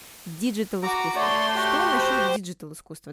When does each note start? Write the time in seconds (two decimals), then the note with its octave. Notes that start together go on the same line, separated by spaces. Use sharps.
0.83 F#4 A#5 D6
1.16 A3 C#5 D5 C6
1.55 F#4 G4
1.97 C5